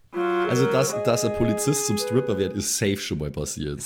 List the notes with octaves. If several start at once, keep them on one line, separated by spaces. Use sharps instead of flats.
F#3 F4
A#4
G#4 D#5
B4